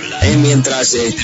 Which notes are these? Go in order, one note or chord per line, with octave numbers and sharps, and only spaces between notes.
F#2
G#3
C3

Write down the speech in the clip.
eh, mientras este,